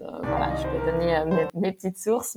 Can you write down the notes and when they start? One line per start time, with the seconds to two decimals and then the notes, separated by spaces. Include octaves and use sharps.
0.23 C2 C3 D#3 D5
0.37 F5
0.51 D#5
0.64 C5
0.78 A#4
1.31 D3 C5